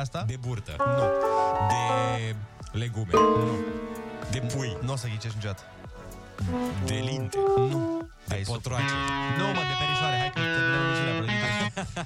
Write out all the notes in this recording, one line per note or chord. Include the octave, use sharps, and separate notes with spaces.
C#4
G4
A4
F#5
A#5
A5
C4
A3 A#3 D#4 A4 C6
B3
C3
G4
E4
C#3
F#4
E3
G#3